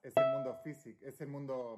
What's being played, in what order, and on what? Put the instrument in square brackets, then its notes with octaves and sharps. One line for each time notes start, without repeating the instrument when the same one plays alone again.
[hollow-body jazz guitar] E5